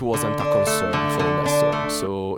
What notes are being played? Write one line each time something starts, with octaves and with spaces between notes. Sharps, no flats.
D3
D4
A3
D3
D3
D4
A3